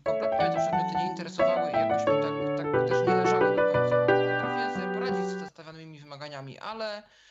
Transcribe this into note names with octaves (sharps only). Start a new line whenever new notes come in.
A3 C#5 E5
C#5 E5
G5
E3 D5 F#5
E5 G5
F#3 F#5 A5
F#5 A5
F#3
B3 C#5 E5
D5 F#5
A2 E5 G5
D5 F#5
D3 A4 C#5
D3
A4
B2 G4 B4
G4 B4
F#3 F#4 A4
F#4 A4
D4 G4 B4
B4 D5
B2 B4 D5
B4 D5
D4 G4 B4
B3
F#3
F#3